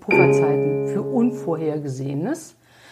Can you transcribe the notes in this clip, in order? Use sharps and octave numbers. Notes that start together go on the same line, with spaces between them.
C#3 G#3 A5 D7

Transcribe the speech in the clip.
Pufferzeiten für Unvorhergesehenes.